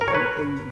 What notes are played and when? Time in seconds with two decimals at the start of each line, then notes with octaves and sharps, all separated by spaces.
0.01 A#4
0.08 C#5
0.15 B4